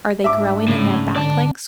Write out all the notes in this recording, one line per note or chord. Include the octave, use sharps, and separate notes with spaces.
G#2 D4 E5 D6
A2 C#3
D3 D5 A5